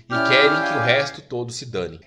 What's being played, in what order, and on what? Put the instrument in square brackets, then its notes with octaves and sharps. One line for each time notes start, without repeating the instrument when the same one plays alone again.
[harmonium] C#4 E4 D5 [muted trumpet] G4 [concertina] F6
[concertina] F5 G#5